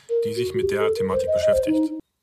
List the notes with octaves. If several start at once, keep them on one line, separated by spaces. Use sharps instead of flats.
A#4
F#4
G4
A4
A#4
A#4
C5
D#5
D#5
C5
D#4